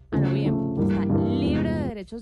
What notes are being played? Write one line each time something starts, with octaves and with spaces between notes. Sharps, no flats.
C#3 F3 A3
C#3 F3 A3
G2 E3 G3 A#3
G2 E3 G3 A#3
E2 C3 F3 G#3